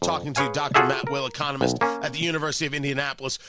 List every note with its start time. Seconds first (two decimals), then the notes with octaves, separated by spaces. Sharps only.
0.02 F2
0.36 G#4 B4 C#5 F5 G#5
0.74 F4 F#4 G#4 A4 E5
1.07 A#4
1.61 B1
1.81 A#3 C#4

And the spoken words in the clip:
Talking to Dr. Matt Will, economist at the University of Indianapolis.